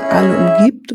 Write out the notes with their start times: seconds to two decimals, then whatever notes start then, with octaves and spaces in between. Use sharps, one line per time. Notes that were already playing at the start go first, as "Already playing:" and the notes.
Already playing: C#4 E4 G#4
0.08 D#5
0.14 E5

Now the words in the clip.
alle umgibt